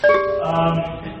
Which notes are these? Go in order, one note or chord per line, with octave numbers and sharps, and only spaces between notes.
D5
G#4
G4